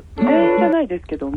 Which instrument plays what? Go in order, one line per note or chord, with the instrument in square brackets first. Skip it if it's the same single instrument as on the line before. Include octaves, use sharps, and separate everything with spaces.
[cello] D4 [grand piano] A4 C#5
[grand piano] B4
A4 C#5